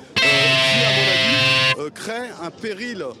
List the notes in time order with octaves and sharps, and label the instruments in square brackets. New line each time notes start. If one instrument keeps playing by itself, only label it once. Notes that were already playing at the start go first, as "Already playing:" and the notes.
[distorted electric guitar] C5 E5